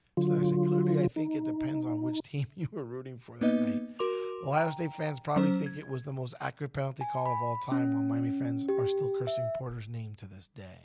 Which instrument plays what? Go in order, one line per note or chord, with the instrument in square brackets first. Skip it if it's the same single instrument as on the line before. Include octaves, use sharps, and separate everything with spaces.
[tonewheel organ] D3 F#3 F4
D#4
[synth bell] A#3 B3 D#4 B4 D#5
F#4 A#4 C6 D6 F7
G5 A#5
F#3 C#4 C5
G#6
[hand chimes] G#5
B5
C#4
G4
E5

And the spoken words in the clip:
So I said, clearly, I think it depends on which team you were rooting for that night. Ohio State fans probably think it was the most accurate penalty call of all time, while Miami fans are still cursing Porter's name to this day.